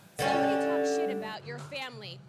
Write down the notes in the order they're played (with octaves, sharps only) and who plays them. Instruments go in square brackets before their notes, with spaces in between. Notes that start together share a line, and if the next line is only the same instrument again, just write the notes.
[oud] D3 G3 C#4